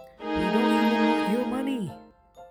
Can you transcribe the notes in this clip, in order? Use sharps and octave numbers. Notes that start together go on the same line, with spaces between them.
A3 D#4 G#4 A#4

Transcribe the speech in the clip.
We don't even want your money.